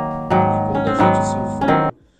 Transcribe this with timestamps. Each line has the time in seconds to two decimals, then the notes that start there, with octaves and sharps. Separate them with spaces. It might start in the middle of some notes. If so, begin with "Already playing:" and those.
Already playing: D#3 F#3 A#3
0.30 G#2 D#3 F#3
0.75 C#4
0.87 C4
0.99 G#2 D#3 F#3 B3
1.61 C#4
1.68 D#3 F#3 C4